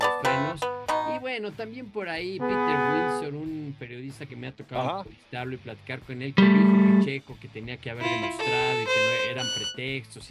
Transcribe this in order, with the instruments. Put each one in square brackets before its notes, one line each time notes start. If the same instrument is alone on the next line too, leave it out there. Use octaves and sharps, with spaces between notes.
[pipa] B3 D5 A5
F3 A3 C4 B4
B3
B2 B3 D#4
[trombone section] B3 G#4
[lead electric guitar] G3 A3
[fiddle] E4 F4
A4
C5
F#6